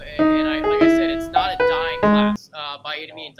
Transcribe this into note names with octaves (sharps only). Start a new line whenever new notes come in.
D#4
G#4
E4
F#5
B4
G#3